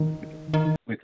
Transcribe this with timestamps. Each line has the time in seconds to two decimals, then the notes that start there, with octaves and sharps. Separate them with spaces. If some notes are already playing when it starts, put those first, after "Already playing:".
Already playing: D#3
0.54 D#3